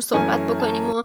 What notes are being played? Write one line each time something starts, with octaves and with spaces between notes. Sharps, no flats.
F#2 E3 A3 C#4 G#5
A5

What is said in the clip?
صحبت بکنیم و